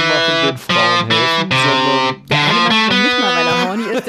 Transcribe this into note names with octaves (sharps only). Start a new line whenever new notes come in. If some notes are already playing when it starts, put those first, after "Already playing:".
Already playing: E3
F3
E3
C3
D3
E3
F3
A3
B3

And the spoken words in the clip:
machen, den Frauen helfen, sondern Der eine macht es noch nicht mal, weil er horny ist.